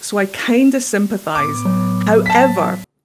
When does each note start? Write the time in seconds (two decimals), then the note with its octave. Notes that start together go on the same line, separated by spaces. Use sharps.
1.35 A2 B3 D6
1.65 F#3
2.26 A5 B6